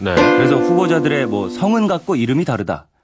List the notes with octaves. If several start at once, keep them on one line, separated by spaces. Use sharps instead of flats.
B3 D4 F4 C5